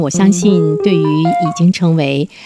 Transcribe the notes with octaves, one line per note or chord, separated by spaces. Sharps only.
F3
G#4
G4
B5
F5
C#6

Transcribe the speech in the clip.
我相信，对于已经成为